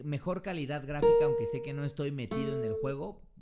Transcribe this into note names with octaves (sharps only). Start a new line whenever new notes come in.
A#4
A3